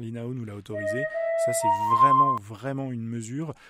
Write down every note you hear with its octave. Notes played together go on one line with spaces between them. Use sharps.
D#5
E5
A#5
C6